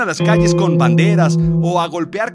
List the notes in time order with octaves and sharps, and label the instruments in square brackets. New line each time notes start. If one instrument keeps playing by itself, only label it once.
[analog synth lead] E3 [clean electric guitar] F3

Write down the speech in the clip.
a las calles con banderas o a golpear